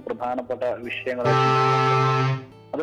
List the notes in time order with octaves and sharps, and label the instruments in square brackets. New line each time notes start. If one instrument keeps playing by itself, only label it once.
[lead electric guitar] C3 [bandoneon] G4 A4